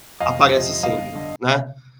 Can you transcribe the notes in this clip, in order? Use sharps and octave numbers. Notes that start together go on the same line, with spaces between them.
F2 D#5 F5
C3 F3
G1 D#5 F5
D3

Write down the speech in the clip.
aparece sempre, né?